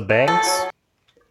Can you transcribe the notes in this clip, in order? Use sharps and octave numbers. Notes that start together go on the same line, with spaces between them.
A3
B2 A4
F#3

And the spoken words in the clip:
Banks.